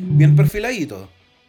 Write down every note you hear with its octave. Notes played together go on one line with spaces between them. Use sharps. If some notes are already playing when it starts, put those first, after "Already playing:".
Already playing: F#3
D3